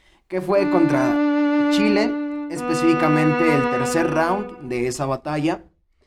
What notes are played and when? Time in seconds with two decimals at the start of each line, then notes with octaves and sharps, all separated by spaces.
0.57 D4
2.58 B3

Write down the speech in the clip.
que fue contra Chile, específicamente el tercer round de esa batalla.